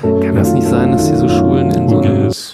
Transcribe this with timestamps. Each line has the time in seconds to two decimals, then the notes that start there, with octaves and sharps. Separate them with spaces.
0.03 F#2 A3 A4
0.34 D#3 A3
0.44 F4
0.65 F#2 A3 A4
0.87 F4
0.97 D#3 A3
1.07 F#3 F#4
1.29 F#2 F4
1.59 D#3 A3
1.91 F#2 F#3 F#4